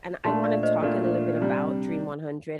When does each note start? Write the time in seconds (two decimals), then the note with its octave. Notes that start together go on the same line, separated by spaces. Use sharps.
0.24 A#2 A3 D4 F4 A5 C6
0.44 D5 F5
0.63 C5 D#5
0.82 A#2 A3 D4 F4 A#4 D5
1.41 C3 G3 D4